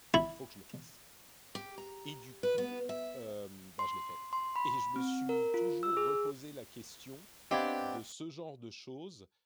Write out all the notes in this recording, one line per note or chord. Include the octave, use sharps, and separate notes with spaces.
E4
G4
A#5
B4
B3
E5
C6
C6
B5
C4
A#4
F4
E6
G#4
B3 C4 D4 G4 D#5 F5 G#6